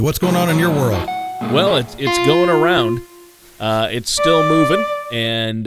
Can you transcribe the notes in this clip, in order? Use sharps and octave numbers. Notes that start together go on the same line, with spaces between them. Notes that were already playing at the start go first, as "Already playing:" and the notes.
C3 G#3 D#4 E4 G4 B4
E2 A2 F#3 C#5 A#5
E4 F#4 D#5 F#5 A5
F#5
A#2 G#3 A3
G#4 D5 E5 A#5
F4
D5